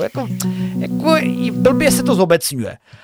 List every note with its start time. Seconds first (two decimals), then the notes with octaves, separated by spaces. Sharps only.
0.15 B2
0.30 F#3
0.44 F#3
0.60 C#2
0.75 B3
0.90 B3
1.05 F#3
1.21 B3
1.36 B3
1.52 B2
1.66 B3
1.82 F#3
1.97 B3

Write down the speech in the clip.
Jako, jako blbě se to zobecňuje.